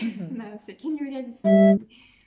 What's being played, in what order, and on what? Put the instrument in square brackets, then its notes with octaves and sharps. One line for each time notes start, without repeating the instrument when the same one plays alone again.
[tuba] G3 [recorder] E5